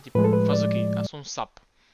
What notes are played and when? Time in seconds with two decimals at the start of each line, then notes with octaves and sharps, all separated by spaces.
0.15 A2 F3 G#3 B4
0.24 A4
0.33 B4
0.53 D5